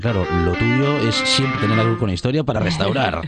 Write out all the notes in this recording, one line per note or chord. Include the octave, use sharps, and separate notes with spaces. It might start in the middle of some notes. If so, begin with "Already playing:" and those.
A#4
G4
D4
D4
C4
C3
D3
F3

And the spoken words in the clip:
Claro, lo tuyo es siempre tener algo con historia para restaurar.